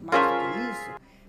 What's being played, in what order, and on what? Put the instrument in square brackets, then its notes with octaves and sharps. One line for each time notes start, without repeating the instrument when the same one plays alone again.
[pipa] F3 C#4 A#4 [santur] F4 G#4 E5